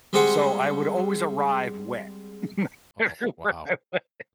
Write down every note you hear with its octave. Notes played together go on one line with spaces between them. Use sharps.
G3 G#3 C4 G#4 F#5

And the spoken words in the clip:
So i would always arrive wet. Oh, wow.